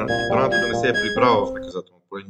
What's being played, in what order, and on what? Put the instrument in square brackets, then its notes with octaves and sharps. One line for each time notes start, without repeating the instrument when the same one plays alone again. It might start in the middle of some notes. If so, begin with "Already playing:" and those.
Already playing: [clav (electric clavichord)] C2
[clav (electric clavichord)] A#2 [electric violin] G#6
[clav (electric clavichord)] G3
[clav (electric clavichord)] F4 [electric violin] G#6
[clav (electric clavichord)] A#2
[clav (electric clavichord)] G#3 [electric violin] G#6
[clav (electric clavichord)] C4
C4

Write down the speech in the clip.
отбраната да не се е прибрала в наказателно поле.